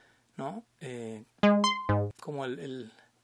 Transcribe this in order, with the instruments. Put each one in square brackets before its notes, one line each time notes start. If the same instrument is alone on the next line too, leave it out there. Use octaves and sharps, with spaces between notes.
[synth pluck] G#3
C6
G#2